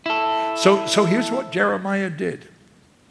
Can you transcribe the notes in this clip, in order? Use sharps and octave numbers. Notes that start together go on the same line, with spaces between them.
E4 A4